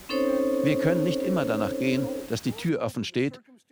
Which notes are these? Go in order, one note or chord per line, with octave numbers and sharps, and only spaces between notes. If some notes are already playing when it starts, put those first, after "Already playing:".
C4 C#4 D#4 A4 C5 C#5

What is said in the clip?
Wir können nicht immer danach gehen, dass die Tür offen steht